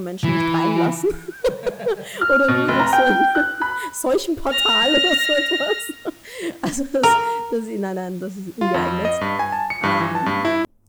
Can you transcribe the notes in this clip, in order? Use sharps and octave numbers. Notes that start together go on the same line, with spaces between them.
E3
F6
B2
F1
A#5
G5
F#6
B5
F6 A#6
A#4
F4
F2
D#5
G2
G#5
A5
C#7
G2
E3
A5
G2
E4